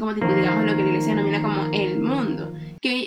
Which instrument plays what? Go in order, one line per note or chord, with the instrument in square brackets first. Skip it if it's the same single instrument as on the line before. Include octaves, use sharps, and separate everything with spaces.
[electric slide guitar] D#3 A#3 [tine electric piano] F3 F4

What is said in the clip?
como tipo, digamos, lo que la iglesia denomina como el mundo, que